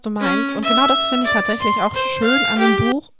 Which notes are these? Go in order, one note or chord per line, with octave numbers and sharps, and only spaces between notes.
C#4
E5
D5
C6
C5
F5
G4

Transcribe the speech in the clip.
du meinst. Und genau das finde ich tatsächlich auch schön an dem Buch,